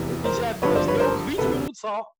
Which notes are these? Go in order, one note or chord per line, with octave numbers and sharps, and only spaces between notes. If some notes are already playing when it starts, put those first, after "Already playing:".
Already playing: F1 E2 C3 E3
A#4 C5
G#1 G2 D3 F3 B4 C#5
C5 D5
B4 C#5
A#4 C5
E1 D2 C3 A4 B4